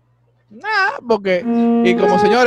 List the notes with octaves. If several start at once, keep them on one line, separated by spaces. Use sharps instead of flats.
A#3
G#4